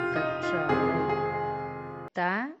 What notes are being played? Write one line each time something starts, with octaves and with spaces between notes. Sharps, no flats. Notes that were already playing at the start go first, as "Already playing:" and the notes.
Already playing: F1 F4 G4
D#4
F4
F2 C3 D#3 G#3 C4 G#4
G#4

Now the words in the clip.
கற்றாழை. த